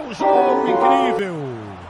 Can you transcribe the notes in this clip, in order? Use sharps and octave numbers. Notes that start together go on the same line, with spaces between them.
D#4 E4 G4 C5
B3 B4 C#5
C#4 A4
F#3 F4 F#4 C6
A#3 C4 D6 D#6
A4 E5